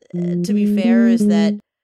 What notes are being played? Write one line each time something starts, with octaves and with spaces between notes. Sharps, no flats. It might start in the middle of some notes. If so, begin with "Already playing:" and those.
F3
G#3
A#3
G#3